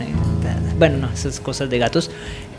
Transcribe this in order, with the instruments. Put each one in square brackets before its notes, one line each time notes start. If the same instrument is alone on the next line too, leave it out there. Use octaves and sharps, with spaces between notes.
[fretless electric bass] E2 A2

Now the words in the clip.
en- Bueno, no, esas cosas de gatos.